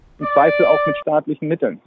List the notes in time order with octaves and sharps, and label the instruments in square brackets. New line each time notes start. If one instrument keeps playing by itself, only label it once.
[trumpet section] D5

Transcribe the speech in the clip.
Im Zweifel auch mit staatlichen Mitteln.